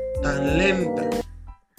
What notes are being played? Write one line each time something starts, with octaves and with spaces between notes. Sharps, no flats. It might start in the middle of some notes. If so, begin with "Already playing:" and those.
Already playing: C5
C#3 F#3 A#3 C#4
G2 D#3 G3 A#3 B4
A#4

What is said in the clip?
tan lenta.